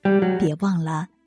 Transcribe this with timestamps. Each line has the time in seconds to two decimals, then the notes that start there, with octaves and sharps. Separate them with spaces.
0.05 G3
0.22 F#3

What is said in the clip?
别忘了